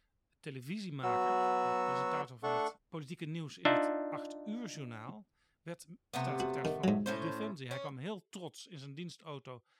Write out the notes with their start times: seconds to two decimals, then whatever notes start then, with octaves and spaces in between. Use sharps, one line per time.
1.03 F#3 B3 F#4 E6
2.43 A3 D4 A4 F#5 C#6
3.65 D4 D#4 F4 E5
6.14 C3 A3 B3
6.40 F#4
6.65 D#3
6.84 G#2 F#3
7.06 A2 C#4 C5
7.71 C#4